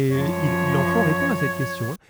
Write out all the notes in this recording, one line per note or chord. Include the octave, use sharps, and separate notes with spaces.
F#2 F3 C#5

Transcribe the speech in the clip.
l'enfant répond à cette question. hein.